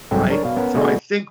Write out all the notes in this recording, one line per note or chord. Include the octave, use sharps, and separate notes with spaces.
C2 G#2 F#3 C4 A4 G5
D4 A#4 C#5
B2 F5
B3 C#4 A#4
B2 G#3 A3 D4 F#4 G#4